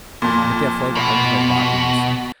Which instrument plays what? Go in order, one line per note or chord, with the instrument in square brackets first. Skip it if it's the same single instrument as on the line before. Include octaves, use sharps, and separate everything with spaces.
[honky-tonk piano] F2 A#2
[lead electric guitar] B2